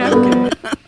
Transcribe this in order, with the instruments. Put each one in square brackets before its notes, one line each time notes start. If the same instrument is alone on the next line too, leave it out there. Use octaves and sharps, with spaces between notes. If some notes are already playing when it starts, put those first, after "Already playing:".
Already playing: [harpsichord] G2 E3 G3 D#4 F#4
[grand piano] B3